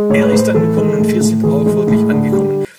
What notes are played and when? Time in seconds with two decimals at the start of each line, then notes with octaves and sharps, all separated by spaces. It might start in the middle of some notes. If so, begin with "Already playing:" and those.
Already playing: G#3
0.10 A2 C#5
0.22 B4
0.32 A2 C5
0.54 E3 A4
0.77 G#3
0.99 A2
1.21 A2
1.43 E3 G#4
1.66 G#3
1.87 A2
2.11 D3
2.32 G3